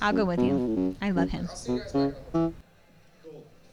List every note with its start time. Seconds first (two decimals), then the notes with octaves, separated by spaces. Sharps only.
0.11 F#2
0.37 B2
0.48 C#3
0.58 B2
0.67 A2
0.76 F#2
1.16 F#2
1.68 B2
1.94 C#3
2.34 E3